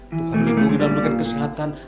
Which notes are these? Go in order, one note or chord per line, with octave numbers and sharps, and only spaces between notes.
E3
E3 A3
A#3
A2 A3
G#3
A#2 G3
A#2
A#2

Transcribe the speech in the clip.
Tuhan lindungi dan berikan kesehatan.